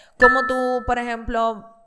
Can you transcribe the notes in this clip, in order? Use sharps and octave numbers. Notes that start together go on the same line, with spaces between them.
E6 A6